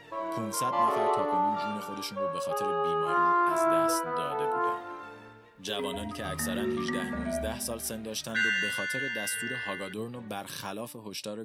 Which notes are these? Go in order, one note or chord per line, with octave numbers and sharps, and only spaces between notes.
E4 C#5
A#4 C6
C#4 F4 D5 A5 B5 C6
F#4 G#4 A4 D5 E5
D4
D6 F6
C#5
G#4
F4
E4
B4
B3
A4
F4
G#4
C4
E2
D#6
D#3
A#3
F#4
D6
B3
G#3
D2
E5
F#6 G6 A6 B6 C7 F7